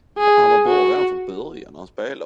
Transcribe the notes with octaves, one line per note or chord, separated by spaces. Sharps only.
G#4
F#4